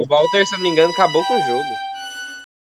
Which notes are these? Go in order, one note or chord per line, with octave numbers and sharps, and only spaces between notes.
B5
G5
F#6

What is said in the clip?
O Walter, se eu não me engano, acabou com o jogo. O